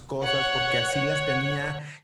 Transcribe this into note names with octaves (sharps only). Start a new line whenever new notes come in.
C#5 F#5
C#5 F#5